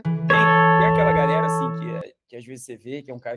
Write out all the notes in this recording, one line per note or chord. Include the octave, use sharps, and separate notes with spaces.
E3
A4 C#5